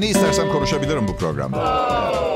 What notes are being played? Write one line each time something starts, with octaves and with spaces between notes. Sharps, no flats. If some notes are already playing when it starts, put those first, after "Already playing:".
G3